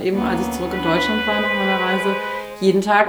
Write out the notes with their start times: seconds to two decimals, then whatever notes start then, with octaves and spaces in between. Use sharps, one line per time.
0.12 D2 A#3 B3 C#4
0.73 D4 B4
1.28 G#3 C5